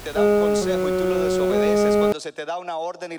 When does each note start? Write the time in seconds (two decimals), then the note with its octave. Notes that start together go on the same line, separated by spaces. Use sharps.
0.16 G#3
0.61 F#3
1.51 G#3